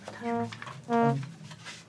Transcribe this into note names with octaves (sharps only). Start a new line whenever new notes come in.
A#3
A#3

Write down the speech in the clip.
Und